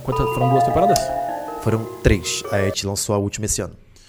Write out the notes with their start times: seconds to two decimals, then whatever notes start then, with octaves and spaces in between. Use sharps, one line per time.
0.12 A4 B5
0.27 B5
0.32 F#4
0.41 F5
0.51 D4 D#5
0.70 D4 F5
0.89 C5 E5
1.09 D4
1.28 D#4 D5
1.48 A#4
1.67 F#4
1.87 F#4
2.06 F#4
2.25 A#4
2.44 G#4 C#5
2.54 D#5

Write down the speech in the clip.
Quantas, foram duas temporadas? Foram três. A gente lançou a última esse ano.